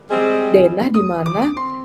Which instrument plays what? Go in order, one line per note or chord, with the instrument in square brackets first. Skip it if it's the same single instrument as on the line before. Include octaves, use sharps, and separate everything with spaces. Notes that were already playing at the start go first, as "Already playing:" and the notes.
[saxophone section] G3 G#3 C4 G#4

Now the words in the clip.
denah di mana